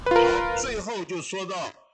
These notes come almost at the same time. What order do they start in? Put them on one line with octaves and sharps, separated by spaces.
B4 F4 A#4